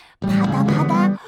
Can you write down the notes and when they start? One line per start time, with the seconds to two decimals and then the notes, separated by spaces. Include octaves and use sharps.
0.22 A1 G3
0.46 C#3 G#3
0.66 D3 E3 G3 B3
0.89 G3